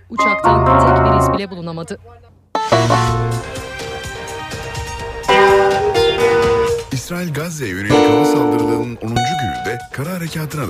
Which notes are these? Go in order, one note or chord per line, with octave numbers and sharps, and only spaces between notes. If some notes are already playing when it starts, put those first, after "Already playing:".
C#4 D#5 C6
D#2 C3 F4 F#4 A#5
C4 C#4
F#4 F#5
A4
A#2 A#3 E4 F#4
F4 F#4 A4
G3 C4 G4 B4
G#4
F4 A#4
A2 B3 A#4
B3 D4 F4 A4 A#4 F#5
F#5